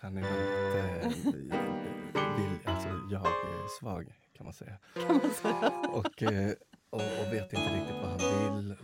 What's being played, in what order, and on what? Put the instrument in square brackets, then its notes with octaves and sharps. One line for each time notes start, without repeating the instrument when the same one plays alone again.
[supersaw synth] G2 A6 [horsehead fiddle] B4
[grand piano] D#3 G3 A#3 B3
D3 G3 G#4 D6 C#7 G7
F#2 E4 F#7
D#6
G#4 C5 D5 C6 C#6
[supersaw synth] F3 [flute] B4
[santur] G3 F4 A5 [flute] G#5
[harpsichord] F#3
[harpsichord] D2 G#5 [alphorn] E4
[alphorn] B3
[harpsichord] B3 D#4 D#5 [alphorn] C#4